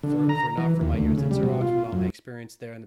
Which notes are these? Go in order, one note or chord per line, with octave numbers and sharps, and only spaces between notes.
D3
A#5
E3
D#2
D2
C#3
G3
B2
F4
F#2